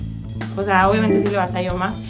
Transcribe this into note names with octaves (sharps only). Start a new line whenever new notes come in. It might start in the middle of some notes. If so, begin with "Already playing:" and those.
F#3
D#4 E4 G4